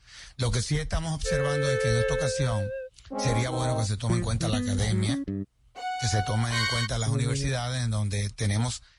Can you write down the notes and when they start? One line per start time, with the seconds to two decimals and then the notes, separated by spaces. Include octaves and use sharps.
1.25 A4 C5
3.12 G#3 C4 C#4
3.49 C3 D#3 C4 D#4
4.10 F3
4.22 F1
4.40 E3
4.53 B3
4.78 A#1
4.91 F#3
5.09 C#4
5.28 G2
5.77 F#5
6.51 C6 C#6 F#6 G6 A#6 C#7
7.06 C#3